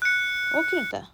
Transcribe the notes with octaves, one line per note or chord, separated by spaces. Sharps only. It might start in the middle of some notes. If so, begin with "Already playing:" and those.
F#6 C#7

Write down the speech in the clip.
Åker du inte?